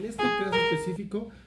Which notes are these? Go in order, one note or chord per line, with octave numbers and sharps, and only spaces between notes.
G#4
A#4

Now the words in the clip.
este caso específico